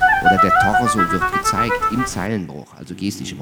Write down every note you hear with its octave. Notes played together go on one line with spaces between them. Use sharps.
F#5
A5
G5
F#5
E5
E5
F#5
G5
F#5
D5
E4
E4
F#4
G4
A4
A4
B4
A4
G4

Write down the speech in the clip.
Oder der Torso wird gezeigt im Zeilenbruch, also gestische mhm.